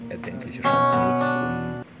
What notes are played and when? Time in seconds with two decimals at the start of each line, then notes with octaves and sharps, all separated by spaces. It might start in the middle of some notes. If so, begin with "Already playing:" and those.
Already playing: A#2
0.64 B2 C#4
0.92 B3
1.21 D4